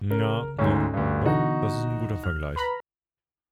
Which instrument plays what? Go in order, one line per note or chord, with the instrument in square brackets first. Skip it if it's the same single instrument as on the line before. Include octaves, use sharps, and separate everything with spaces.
[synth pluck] C#3 [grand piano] A#4
[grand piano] D2 G#2 [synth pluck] C#4
[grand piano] D2 G2
[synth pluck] B2 D3 E3 [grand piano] D#4 F#4 F#5
[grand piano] F6
[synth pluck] B4 A#5 B5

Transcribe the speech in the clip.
Ja, ja, doch, das ist ein guter Vergleich.